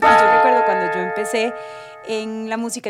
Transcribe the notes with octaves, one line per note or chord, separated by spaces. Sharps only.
A4 D#5 F5 G#5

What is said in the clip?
Y yo recuerdo cuando yo empecé en la música,